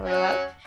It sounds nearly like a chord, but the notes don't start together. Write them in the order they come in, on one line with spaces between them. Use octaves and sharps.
C#4 F#3 F#4